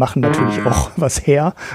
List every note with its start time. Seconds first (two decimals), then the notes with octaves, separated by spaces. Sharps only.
0.23 D3
0.30 D#3
0.38 G#2